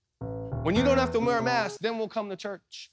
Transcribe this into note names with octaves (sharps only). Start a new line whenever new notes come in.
A1
D#1
E2
C#3
C3
G#4